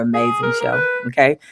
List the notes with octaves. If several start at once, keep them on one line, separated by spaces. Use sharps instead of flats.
G#4
A#4
A#4
B4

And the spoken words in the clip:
amazing show. Okay.